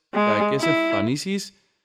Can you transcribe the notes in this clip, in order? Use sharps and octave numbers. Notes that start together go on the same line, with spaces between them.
G#3
E4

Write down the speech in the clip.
κακές εμφανίσεις.